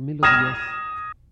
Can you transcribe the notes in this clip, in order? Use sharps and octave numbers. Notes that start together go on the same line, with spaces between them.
D#6 F6 G#6 A#6 E7